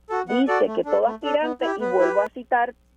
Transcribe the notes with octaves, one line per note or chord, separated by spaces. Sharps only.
F#4 A4
B3 F#5
F#4 A4 D5
A3
D4 A4
A3
D4 A4
B3
E4 G4
B3 B4
E4 G4